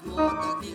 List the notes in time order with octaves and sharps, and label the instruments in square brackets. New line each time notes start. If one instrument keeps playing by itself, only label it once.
[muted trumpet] D#4 [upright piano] D#6
[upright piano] D6
C#6